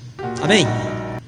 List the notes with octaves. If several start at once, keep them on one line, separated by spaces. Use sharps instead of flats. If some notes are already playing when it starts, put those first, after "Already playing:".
G4
A#2 F#4
G4
G3 F#4
D#4
A#1 F#4
A#1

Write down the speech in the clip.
Amém?